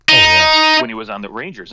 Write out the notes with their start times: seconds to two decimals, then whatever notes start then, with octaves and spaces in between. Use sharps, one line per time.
0.09 D#4